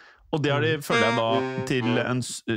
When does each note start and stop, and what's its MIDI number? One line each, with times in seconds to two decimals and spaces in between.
0.91 1.19 58
1.29 1.64 48
1.80 2.00 45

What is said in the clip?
Og det har de, føler jeg da, til en